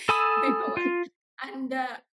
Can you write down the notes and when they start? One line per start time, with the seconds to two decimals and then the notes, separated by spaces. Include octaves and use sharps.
0.09 A4 G#5 B5 D#6 E6
0.77 F4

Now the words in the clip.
paperwork. and uh,